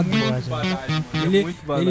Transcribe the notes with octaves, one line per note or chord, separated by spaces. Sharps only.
A3
F#3
D#3
D#3